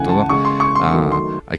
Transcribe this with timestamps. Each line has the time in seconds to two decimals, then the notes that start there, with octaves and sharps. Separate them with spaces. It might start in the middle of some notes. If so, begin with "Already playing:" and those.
Already playing: C#3 E3 A3 F#5 G#5
0.09 A5
0.29 C#3 G#3 C#6
0.45 C6
0.60 C#6
0.75 C6
0.91 D#3 F#3 A3
1.12 C6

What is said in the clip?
todo hay